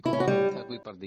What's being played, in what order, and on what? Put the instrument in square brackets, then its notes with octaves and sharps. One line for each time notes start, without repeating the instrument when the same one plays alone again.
[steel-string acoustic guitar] E4
C#4
F#4
G3